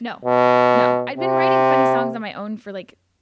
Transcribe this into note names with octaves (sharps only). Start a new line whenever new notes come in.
B2
C3